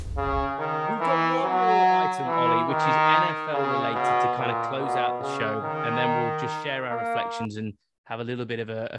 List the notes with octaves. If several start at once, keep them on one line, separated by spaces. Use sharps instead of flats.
C#3
D#3
E3
F#3
E3
D#3
C#3
B2
A#2
B2
C#3
D#3
A#3